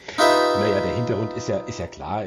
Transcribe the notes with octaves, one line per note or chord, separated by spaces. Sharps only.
D#4 F4 G4 B4 E5